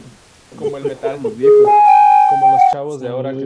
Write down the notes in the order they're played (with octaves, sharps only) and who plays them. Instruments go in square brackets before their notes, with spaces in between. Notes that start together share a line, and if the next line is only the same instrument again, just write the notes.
[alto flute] G#4
G#5
[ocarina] G5
[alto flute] F#5